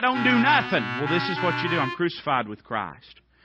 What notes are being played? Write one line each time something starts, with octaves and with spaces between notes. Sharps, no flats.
B2 C#4
B3
B2
C#4
B2 D4
F4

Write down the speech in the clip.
don't do nothing?" Well, this is what you do. I'm crucified with Christ.